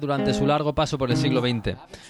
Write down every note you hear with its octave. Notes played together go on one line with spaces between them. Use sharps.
G#3 C4
C3 D#3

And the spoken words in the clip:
durante su largo paso por el siglo XX.